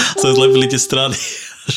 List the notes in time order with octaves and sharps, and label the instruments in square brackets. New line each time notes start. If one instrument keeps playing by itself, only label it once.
[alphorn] G4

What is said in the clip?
sa zlepili tie strany.